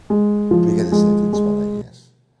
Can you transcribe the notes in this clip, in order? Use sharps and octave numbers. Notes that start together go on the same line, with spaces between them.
G#3
F3
G#3
G#3